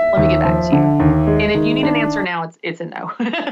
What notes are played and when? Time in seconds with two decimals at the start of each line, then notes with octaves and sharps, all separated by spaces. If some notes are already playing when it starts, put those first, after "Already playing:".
Already playing: E5
0.17 D#2
0.45 F3
0.72 D3
1.00 D#2
1.27 G#3
1.55 D#3
1.83 D4